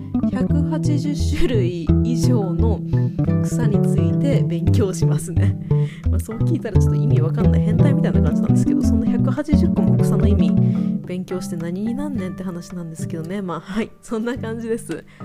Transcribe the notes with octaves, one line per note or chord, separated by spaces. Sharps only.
B3
A3
G3
F#3
E2 E3
B2
E2
B2
E2 E3
B2
E2
B2
D3
G2 E3
E3
D3
D3 F#3
G2 E3
D3
G2
D3
G2
D3
E2
B2
E2 D3
B2
F#3
E2 E3
B2 E3 G3
E2 E3 G3
B3
F#3 A3
B2 G3 B3
B3 D4
E2 A3 C4
G3 B3
B2
E2 F#3 A3
F#3 A3
B2
D3 F#3
E2 A3
G3
F#3 A3
B2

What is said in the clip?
180種類以上の 草について勉強しますね。ま、そう聞いたらちょっと意味わかんない変態みたいな感じなんですけどその180個も草の意味 勉強して何になんねんって話なんですけどねまあはいそんな感じです。